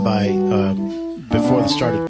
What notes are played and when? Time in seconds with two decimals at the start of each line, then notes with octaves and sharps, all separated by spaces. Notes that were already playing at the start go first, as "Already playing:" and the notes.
Already playing: G2
0.26 F#4
0.79 E4
1.31 A#2 D4
1.44 B2
1.57 C#3
1.70 D3
1.83 E3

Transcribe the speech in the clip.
by um, before the start of